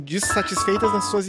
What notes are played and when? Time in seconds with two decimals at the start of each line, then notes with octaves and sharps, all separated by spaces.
0.23 A6
0.30 E6 G#6
0.57 C#6 E6
0.76 E6
0.83 B5 D#6